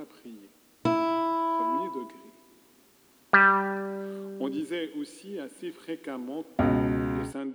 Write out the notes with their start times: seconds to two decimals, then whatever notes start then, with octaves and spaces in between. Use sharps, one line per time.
0.85 E4
3.33 G3
6.59 C#2 B2